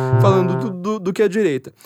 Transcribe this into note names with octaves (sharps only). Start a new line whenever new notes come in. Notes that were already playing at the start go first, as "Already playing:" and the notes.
Already playing: C3
A#2